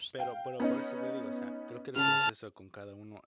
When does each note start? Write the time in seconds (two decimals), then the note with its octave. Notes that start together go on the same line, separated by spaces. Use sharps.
0.19 F5 G5
0.60 B3 C#4 D#4
1.96 C#3 A5 F6